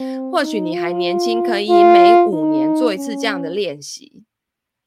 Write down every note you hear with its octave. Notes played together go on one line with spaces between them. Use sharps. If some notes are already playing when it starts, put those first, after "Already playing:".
Already playing: C4
D#4
F4
F4
D#4
C#4